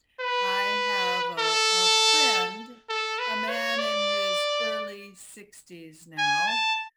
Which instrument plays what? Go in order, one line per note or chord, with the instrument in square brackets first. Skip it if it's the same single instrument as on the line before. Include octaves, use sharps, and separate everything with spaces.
[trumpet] B4
A4
A4
B4
C#5
D5
G#5
A5